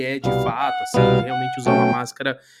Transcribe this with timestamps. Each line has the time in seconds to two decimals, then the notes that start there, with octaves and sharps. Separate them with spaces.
0.23 C2 B2 G3 B3 F5
0.59 F#5
0.94 C2 B2 G3 B3 F5
1.30 F#5
1.65 B2 F#3 A3 C#4 G5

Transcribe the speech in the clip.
é de fato, assim, de realmente usar uma máscara